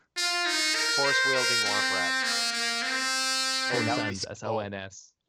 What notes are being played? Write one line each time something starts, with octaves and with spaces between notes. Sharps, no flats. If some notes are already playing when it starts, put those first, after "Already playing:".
F4
D#4
A#4
C5
A#4
C4
A#3
A#3
C4
D4